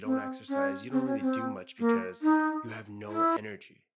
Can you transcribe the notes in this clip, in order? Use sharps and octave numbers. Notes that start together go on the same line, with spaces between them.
C4
C#4
C4
C#4
C4
A#3
D#4
E4